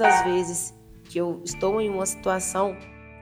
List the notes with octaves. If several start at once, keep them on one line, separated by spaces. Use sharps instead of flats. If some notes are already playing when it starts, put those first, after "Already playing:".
F#5 G5 A#5